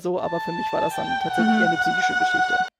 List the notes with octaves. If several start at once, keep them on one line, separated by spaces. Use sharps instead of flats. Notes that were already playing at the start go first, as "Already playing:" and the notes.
A5
G5
F#5